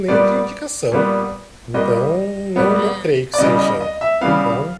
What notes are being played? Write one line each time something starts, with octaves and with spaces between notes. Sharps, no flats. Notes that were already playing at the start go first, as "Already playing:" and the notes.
A#2 G3 B3 D5
A#2 G3 B3
A#2 G3 B3 D#5
A#2 G3 B3
D5
C#3 E3 G3 B3 D#5
D#5
D#5
E5
C#3 E3 G3 B3 F5